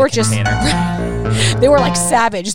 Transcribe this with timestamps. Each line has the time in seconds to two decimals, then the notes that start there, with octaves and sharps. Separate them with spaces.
0.20 A2
0.45 A#1 F#5
0.72 F3
0.99 A#1
1.25 A2
1.51 A#1
1.78 F3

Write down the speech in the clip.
were container. just right. They were like savage.